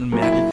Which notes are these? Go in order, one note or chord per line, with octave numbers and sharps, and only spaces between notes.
A#2 F#3 A#4
E4
E4